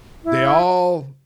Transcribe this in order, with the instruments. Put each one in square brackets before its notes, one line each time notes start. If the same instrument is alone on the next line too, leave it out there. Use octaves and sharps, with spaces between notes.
[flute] E4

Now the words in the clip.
they all